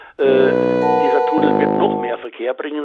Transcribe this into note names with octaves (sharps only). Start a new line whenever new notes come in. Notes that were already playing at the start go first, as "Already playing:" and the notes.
B1 B4
A#4 F#5 A5
G#1